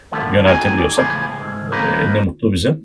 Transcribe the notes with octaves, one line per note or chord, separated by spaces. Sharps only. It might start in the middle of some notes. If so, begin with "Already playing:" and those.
D3 D#3 F3 A3 B3
D#4 E4 F#4 G#4 G5 G#5
D5
A2 C#3 E3 F3 G#4 C5
C2 G#2
F3 A#3 C#4 D#4 B4